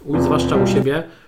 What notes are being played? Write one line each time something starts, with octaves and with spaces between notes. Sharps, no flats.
F1 E2 C3 F3
B1 A#2 G3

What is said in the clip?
zwłaszcza u siebie.